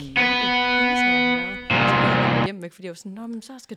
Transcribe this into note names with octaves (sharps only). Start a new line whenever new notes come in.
B3 B4
C2 A#2